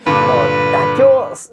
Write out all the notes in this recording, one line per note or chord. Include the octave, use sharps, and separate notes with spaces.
G2 A#2 D3 B4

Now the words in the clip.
もう妥協